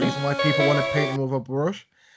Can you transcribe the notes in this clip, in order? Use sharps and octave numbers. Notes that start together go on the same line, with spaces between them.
C#4
C#5
E4
C#5
G4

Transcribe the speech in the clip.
a reason why people want to paint him with a brush.